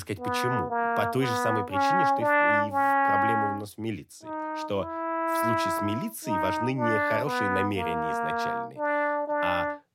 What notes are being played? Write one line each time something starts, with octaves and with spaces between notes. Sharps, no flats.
B3
A#3
B3
C#4
D4
C#4
D#4
E4
D#4
D4
B3
A#3
D4
D4